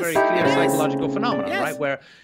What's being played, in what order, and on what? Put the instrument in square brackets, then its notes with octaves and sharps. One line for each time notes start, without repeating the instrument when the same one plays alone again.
[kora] A3 D#4 E4 G4
C#3 C4
D5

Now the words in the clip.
very clear psychological phenomenon, yes. right? Where